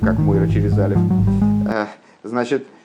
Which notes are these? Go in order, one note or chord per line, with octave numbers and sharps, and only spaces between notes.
G#1 A3
D#3
G#1
E3
G#1
G#2
G#2 F3
F#3
G#1
G3
G#1 G#3